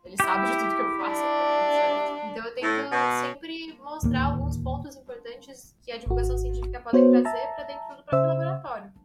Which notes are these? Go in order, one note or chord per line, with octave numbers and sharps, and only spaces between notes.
E4 G4
D4
A2
B2
D1 D#2 A#3
G#1 F#4
B3 F#4 C5 C#5
E5 A5 A#5
C#3 C5 E5 E6